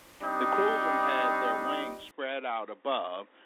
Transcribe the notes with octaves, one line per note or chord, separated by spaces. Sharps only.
G3 C4 D4 D#4